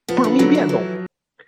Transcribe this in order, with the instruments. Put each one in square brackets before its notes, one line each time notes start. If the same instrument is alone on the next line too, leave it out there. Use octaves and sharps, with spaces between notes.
[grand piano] F3 [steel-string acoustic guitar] B3
[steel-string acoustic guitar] D3
[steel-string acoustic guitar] D3 [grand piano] F#3
[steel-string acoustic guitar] E4
E3